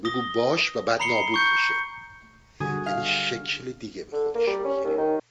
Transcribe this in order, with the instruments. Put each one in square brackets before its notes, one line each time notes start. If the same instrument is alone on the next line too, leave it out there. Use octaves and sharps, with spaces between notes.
[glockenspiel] D#6 A#6 G7
A#5 B5 C7 C#7 G7
C#6 G6 C#7
[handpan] D3 G3 F#4 [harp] G#4
[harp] F5
[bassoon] D3
A#3
G3
C#4
D#2
D#3